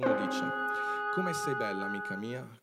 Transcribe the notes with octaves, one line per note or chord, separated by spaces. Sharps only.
C4 G#4 C5 F#6